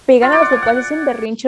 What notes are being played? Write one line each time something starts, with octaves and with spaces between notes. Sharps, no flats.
F4
D5
F#5
G#5
F#5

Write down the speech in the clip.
pegan a los papás, es un berrinche